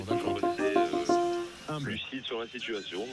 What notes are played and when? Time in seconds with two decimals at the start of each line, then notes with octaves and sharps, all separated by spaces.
0.11 F4
0.27 F4
0.43 F4
0.59 D#4 G4
0.76 F4
0.93 F4
1.09 F4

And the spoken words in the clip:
Bon, toujours rester euh, lucide sur la situation.